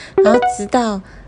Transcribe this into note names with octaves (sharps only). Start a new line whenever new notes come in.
G4
D#5
B4
F#5